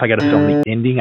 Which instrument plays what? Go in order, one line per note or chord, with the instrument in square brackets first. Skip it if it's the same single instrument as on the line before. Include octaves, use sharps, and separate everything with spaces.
[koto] D3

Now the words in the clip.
I got to film the ending.